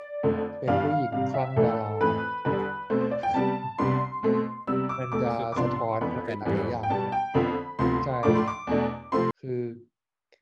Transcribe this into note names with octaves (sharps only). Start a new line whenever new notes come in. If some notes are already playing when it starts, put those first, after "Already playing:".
Already playing: D5
F2 D3 A3
G2 E3 G3 B3 D4 F5
C3 G3 D4 F5
E5
A2 E3 A3 D4 A4
F2 E3 A3 B4
E2 D3 G3 B4
B2 A3 C4 C5
C5
D5
G5
C3 G3 B3 A5
C2 C3 G3 B3 D4 C6
B2 A3 C4
C3 G3 B3 E6
D6
E2 B2 A3 D6
D6
C2 C3 F3 B3 D4 C6
F2 E3 B3 D4 B5
F2 E3 G3
G5
B2 G3 B3 A5
G5
F2 D3 F3 B3 B5
D2 C3 F3 B3 C6
A2 F3 A3 D4 D6
C6
D6
E2 B2 A3 D4
C3 F3 A3 C4 C6